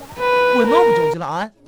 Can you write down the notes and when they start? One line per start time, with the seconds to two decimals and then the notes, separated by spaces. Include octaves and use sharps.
0.19 B4
0.67 A#4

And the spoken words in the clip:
我能不着急了啊？